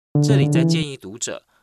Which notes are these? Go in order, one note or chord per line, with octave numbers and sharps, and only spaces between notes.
D3
C#3
D3
E3